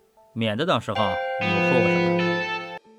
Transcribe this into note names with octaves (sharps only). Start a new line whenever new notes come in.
C5 F5 G5
G#2 F3 B3
A4